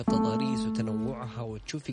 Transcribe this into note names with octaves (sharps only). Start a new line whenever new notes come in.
A3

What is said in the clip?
التضاريس وتنوعها وتشوفي